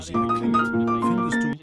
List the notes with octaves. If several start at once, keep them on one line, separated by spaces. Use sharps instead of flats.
A#2 D6
D#6
A#3
D#6
F6
A#2
D6
A#3 C6
D6
A#3 A6